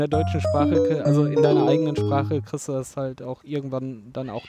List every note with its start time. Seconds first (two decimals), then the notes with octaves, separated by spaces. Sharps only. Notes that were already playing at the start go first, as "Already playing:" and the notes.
0.13 F#2 F5
0.45 D#5
0.60 D4
0.75 B4
1.05 D3 D5
1.36 A#4
1.44 G#4
1.51 D#4 F#4
1.59 G#4
1.68 B4
1.97 G#2 G#4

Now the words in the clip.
der deutschen Sprache, also in deiner eigenen Sprache, kriegst du das halt auch irgendwann dann auch